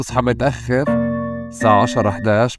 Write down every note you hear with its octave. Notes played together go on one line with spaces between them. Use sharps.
C#2 A#2
F2 C3 A#3 D5 C#6 A6
B3 D5 A6 A#6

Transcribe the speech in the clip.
بتصحى متأخر الساعة 10 11